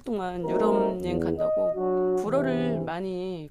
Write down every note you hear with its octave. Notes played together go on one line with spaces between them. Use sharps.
F#3 A3 A#3 C4 D#4 A#4
E2
D#5
F#3 D4 F#4
E2 G2 C3 E3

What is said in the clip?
동안 유럽 여행 간다고 불어를 많이